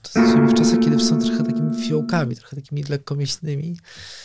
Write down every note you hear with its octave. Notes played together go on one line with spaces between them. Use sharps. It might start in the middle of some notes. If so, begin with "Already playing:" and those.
A3 A#3 F4 F#4